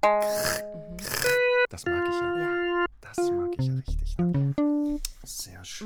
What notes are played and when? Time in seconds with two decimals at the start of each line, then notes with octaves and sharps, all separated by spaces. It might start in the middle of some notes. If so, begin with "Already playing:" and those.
0.03 G#3
1.24 B4
1.86 F4
3.18 F4
3.59 C3
3.88 D1
4.19 F3
4.34 C#3
4.58 D4